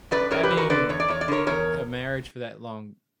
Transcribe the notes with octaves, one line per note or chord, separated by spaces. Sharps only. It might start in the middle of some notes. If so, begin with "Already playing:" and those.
F#2 B4 D5
F#2 A#4 C#5
G4 B4
E3
F#4 A#4
D3 B4 D5
E2 C#5
D5
E2 C#5
D5
D3 A#4 C#5
E2 A#4 C#5